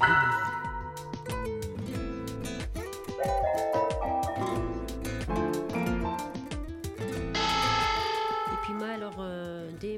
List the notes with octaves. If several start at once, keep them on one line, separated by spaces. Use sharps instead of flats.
A#5 B5 E6 F#6 B6
C5 C#5 E5 F5 G5
D#5 E5 F#5 A#5
E4 A#4 C#5 F5 B5
D5 F5 G5 G#5 A#5 D6
E4 E5 D6
F4 F#4 D6
D3 F3 A3 C5 G#5
F2 A#3 D7
C5 A5
G#4 A4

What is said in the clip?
Bible. Et puis moi, alors, euh, dès